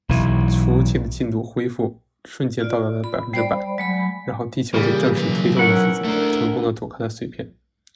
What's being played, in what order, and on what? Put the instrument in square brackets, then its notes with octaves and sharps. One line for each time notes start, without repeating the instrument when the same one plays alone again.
[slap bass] B1 E3
[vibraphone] F4 D5
B5
G3 C5 D5 B5
F#3 G#3 B5
[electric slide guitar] C#3 E3 A#3 [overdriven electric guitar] G3 [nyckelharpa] G#4
[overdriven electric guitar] F#3 B4
[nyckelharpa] C#4 A#4 [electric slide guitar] E4 F#5
[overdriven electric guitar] A3 D4 [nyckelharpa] A#4